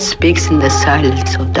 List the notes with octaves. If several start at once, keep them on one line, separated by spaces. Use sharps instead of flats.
F2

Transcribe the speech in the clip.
speaks in the silence of the